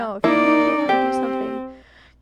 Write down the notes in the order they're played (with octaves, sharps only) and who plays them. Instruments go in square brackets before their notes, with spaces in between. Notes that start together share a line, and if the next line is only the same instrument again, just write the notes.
[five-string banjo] A#3 E4 [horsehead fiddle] D#4 D5
[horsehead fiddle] C4 [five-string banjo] G4